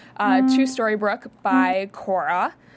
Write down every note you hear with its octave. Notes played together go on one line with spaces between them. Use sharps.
C4
C4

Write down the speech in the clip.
uh, to Storybrooke by Cora